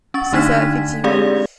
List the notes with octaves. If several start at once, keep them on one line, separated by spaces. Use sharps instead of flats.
C#4 C#6 A6
D3 A3 D4 D#4 G#6 B6
G#3 C4 G4 G#4 D5 F5